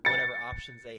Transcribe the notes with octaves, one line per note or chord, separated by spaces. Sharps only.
A6 C#7